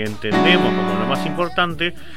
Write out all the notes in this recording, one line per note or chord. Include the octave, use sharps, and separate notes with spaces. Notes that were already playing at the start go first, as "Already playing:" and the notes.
F#3 G#3 D4 E4 F#4 A#6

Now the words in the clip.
entendemos como lo más importante